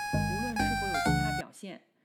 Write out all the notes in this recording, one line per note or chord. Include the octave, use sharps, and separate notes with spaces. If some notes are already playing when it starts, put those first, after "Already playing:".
Already playing: G#5
G#1 G2 D#3 G#3
G#5
G#1 G2 D#3 G#3 G5
F5
C#2 C#3 E3 A3 D4 F#5